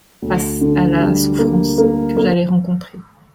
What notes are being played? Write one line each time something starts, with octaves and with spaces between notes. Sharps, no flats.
D2
D3
G3
A#3
A#3
A#3